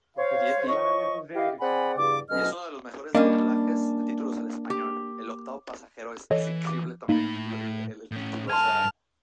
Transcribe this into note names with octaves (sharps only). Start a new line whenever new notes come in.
C5 C#5 F5
F3 C#5 D#5 C#6
E4 G4 D#5 F5
C4 G#4 D5 F#5 G#5 B5
E2 G2 C#3 D5 D6
D2 B2 F#3 C#4 D#5 F6
G3 A#3 C#4 D4 D#5
G4
E3 A4 C#5 D#5
D6
A2 A#3 D#4 B5
A2 C#4
G2 G#5 A5 C6 F6 G#6